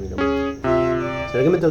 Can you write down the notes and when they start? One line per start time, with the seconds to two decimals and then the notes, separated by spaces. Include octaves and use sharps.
0.18 C#4 G#4
0.64 C3 F4 E5
1.02 D5